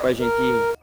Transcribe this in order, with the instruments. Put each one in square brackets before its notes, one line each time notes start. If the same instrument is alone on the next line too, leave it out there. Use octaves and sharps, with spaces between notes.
[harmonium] A#4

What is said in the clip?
para a gente